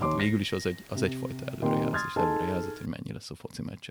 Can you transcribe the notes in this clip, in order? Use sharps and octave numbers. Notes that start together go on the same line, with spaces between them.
D#2 C#5 C6 D6
A#6
C3
A#2 D#3 C4 G4 C6
C6 D#6 F6 G#6 A6
D#4 G#4 A4 G#5 A5 C6